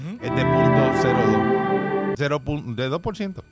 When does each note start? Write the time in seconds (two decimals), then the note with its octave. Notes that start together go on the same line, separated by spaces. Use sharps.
0.22 E2 C3 E3 A3 D4 E4 G4
0.92 B2 A3 C4 E4
1.62 D3 G3 D4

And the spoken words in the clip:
es de punto 02. Cero de 2%.